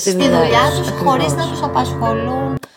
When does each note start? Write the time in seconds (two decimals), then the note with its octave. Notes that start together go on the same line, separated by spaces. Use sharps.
0.20 F1 D5
0.50 F2 C#3 D5
0.81 F1
1.12 F2 C#3
1.43 F1
1.74 F2 C#3
2.05 F1 C#5
2.38 C#3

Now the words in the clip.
Στη Στη δουλειά, δουλειά τους τους, χωρίς ακριβώς. να τους απασχολούν